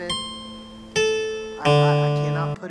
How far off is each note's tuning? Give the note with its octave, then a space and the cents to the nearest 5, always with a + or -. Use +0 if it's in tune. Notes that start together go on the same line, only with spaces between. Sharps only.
C6 +10
A4 -10
D3 -5